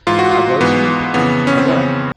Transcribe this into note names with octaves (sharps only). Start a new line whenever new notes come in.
G#2 E3 F4
F#4
F4
G#2 E3 B3
F2 C#3 E3 B3
C#4
C4
F2 C#3 E3 B3